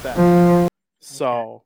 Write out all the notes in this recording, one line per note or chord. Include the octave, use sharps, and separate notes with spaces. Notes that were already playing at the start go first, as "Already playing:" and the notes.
F3